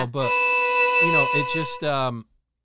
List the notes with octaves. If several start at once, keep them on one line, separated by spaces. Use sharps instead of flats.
B4 E7